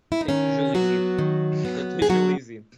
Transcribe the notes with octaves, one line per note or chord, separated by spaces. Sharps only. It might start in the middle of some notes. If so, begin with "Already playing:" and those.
E4
D#4
D#3 C#4
F#3 B3 F#4
D#3
B3
G#4
B2 F#3 F#4